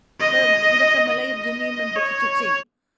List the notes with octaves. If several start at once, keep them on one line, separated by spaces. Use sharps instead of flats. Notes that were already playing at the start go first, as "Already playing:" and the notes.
D#5
D#5
C#5